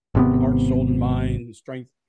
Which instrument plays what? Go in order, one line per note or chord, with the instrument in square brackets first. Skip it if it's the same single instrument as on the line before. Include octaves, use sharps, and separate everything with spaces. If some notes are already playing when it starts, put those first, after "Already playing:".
[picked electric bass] G#1 C3 B3